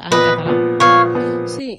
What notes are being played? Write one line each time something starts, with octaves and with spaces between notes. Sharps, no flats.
A#2 F3 B3 B4 D#5
A#2 F3 B3
A#2 F3 B3 C#5 F5
A#2 F3 B3